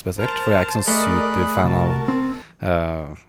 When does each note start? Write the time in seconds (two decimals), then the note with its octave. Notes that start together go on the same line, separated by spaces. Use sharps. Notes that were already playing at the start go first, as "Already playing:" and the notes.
0.19 A#4 C5 A5 A#5
0.88 A3 G#4 A#4 D5 D#5 B5 F#6
1.64 C2 F#4 A#4 A5
2.08 C4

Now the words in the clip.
spesielt, for jeg er ikke sånn superfan av uh,